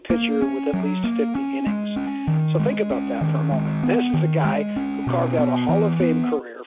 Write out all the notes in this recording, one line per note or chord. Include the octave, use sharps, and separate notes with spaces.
A#3
C#4
F#3
A#3
C#4
G#3
C#4
D#3
G#3
C#4
D#3
G#3
B3
D#3
G#3
C#4
B2
B3
E3
B3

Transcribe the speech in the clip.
pitcher with at least 50 innings. So think about that for a moment. This is a guy who carved out a Hall of Fame career.